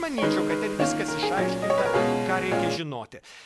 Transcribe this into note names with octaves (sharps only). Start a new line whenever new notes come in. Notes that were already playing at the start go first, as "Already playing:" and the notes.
C#5
D#3 G#3 D#4 B4
B4
D#3 A#3 C#4 F4 C#5
A#4
G#4
A#2 F#3 C#4
D#5
C#5
B4
A#4
B2 G#3 C#4 F4 G#4
A#2 G#3 C#4 F4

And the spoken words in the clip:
manyčiau, kad ten viskas išaiškinta, ką reikia žinoti.